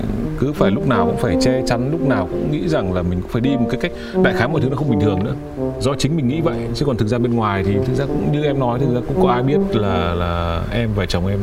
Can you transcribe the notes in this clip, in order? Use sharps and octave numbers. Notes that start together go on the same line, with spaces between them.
D#3
G3
A#3
C4
C4
A#3
F#3
D#3
D3
C3
A#2
C3
D3
D3
D#3
F#3
G3
A#3